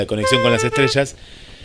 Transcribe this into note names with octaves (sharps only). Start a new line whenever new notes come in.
C5
A4
A4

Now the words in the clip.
de Conexión con las Estrellas.